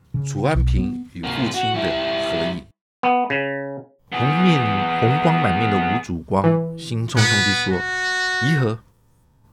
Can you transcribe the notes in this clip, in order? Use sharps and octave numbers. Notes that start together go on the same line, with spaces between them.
C#3
B1
B3
C3 A#3
F#4
G3 E4
B3
C#3
B3 G#4
E3
A#2 B3 F#6 C#7
F#4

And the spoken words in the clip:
楚安平与父亲的合影。红面红光满面的吴祖光兴冲冲地说：“颐和，